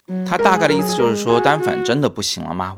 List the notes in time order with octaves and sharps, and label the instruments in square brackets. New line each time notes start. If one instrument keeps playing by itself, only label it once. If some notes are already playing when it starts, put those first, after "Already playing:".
[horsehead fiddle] F#3
[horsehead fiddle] G#3 [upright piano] A#4
[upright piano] G#4
[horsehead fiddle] F#3 [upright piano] A#4
[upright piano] G#4
G#4
[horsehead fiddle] G#3 [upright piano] A#4
[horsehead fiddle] F#4 [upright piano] G#4
[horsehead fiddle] F#4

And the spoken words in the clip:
他大概的意思就是说单反真的不行了吗？